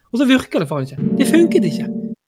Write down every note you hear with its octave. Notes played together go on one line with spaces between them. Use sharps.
D3 F#3 G3 A3 A#3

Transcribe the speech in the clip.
Og så virker det faen ikke. Det funket ikke.